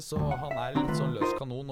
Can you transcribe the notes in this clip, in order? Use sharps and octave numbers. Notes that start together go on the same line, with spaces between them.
D2 G2
F#5
E5
C#3 C4 D4 F#4 A#5
D#3 A3 F4 B4
D#4 F4 A#4 C5 D#5